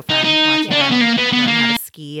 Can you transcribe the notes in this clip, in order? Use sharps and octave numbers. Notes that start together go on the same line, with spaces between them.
D#4
D#4
D4
C#4
B3
A#3
B3
B3
A#3